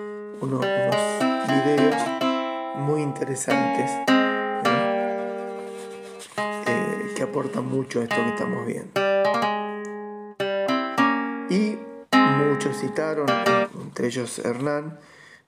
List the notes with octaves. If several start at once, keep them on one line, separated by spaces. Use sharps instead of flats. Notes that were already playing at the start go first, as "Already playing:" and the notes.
Already playing: G#3
G3
G#3
C4 E4
C4 E4
C4 E4
A#3 C#4
F4
C4 E4
C4 E4
A#3 C#4
G#3 C4
G3 A#3
G#3
G#3
G#3
G3
G#3
A#3
G#3
G3
C4 E4
A#3 C#4
G#3 C4
G3 A#3
G3 A#3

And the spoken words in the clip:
unos videos muy interesantes ¿eh? Eh, que aportan mucho a esto que estamos viendo. Y muchos citaron, entre ellos Hernán,